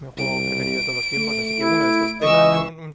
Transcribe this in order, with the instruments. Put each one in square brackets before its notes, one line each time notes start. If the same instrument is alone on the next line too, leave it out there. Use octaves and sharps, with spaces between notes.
[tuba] C2 [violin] D7
[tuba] A3
[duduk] E4
[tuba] C#2 [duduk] E3 [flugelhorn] D#5 [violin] C#6 E6